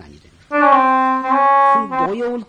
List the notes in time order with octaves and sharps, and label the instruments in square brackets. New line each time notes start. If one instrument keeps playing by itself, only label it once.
[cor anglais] D4
C#4
C4
C4
C#4
C4